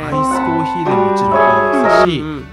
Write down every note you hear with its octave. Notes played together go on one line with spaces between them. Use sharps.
C4
F#5 A5 B5
G3 F#4
G#4 C#5 E5
A#4 D#5 E5